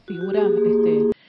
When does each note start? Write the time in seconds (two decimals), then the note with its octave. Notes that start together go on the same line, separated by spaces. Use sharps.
0.08 F#4
0.21 G4
0.34 A#3 G#4
0.57 A#3
0.80 E4